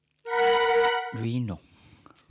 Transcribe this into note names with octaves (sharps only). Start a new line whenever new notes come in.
A#4 F#5 B5